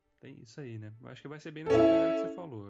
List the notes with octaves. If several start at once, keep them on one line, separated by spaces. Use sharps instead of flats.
C#4 E4 A4